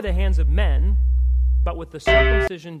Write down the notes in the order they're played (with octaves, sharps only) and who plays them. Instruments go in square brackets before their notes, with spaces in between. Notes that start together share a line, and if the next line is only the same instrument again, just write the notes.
[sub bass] B1
[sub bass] B1 [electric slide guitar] G4 E5